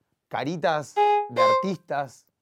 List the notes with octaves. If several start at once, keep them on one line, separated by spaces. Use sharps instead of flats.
G#4
C5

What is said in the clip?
caritas de artistas